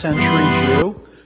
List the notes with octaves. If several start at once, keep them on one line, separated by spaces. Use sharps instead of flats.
F#2 E3 G3 B3 C6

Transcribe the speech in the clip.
century Jew